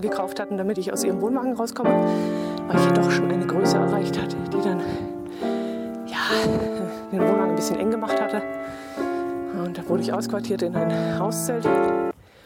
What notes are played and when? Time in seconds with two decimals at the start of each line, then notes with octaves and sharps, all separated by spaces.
0.05 C#4 G4 D5
0.94 G3 A#3 C#4
1.84 F3 A3 D4 G4 D5
2.73 C#3 F3 C#4 F4 C#5
3.62 C#3 F3 C#4 G4 A#4
4.51 G3 D4 F4
5.40 G3 A#3 E4 G4
6.29 A3 E4 A4
7.19 A3 D4 A4 E5
8.08 C#4 G4 C#5 E5
8.97 C#4 F4 C#5
9.86 A#2 G3 C#4
10.75 E3 A3 E4
11.64 G3 C#4 F4 A4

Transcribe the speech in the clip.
gekauft hatten, damit ich aus ihrem Wohnwagen rauskomme, weil ich ja doch schon eine Größe erreicht hatte, die dann ja, den Wohnwagen ein bisschen eng gemacht hatte. Und da wurde ich ausquartiert in ein Hauszelt.